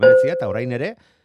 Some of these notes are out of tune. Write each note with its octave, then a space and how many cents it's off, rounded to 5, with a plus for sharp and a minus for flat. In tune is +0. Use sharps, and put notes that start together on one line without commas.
C5 -20